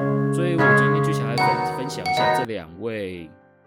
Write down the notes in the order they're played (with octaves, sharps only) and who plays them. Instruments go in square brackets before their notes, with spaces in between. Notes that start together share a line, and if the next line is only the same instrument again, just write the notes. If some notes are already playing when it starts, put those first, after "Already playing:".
Already playing: [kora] C#3 G#3 C#4 G#4 [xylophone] C#5
[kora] C#3 G#3 C#4 G#4
[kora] D#3 F#3 B3 D#4 [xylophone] F#5
[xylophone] F#5
[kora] D#3 F#3 B3 D#4 [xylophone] D#5